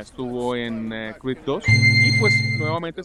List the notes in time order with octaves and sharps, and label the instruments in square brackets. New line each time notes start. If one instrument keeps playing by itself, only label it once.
[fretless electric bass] A2 C3 [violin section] C7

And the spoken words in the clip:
estuvo en eh, Creed 2, y pues nuevamente